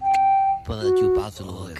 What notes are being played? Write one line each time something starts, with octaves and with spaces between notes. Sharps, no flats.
G5
F#4